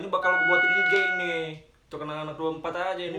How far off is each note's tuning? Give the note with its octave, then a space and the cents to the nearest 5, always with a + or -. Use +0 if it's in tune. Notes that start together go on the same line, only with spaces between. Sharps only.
F#5 -20